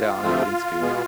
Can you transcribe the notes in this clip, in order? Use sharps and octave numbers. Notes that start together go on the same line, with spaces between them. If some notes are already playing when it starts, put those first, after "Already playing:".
Already playing: F4
D2 C3 F3 A3 C4
B2 G#3 B3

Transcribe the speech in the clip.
reálný print screen.